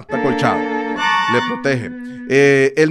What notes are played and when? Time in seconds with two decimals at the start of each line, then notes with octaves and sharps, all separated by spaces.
0.10 A#3 D4 A4
0.96 A5 A#5 C#6 D6 F#6 A6
1.42 B3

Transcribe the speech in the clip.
Está colchado. Le protege. Eh, el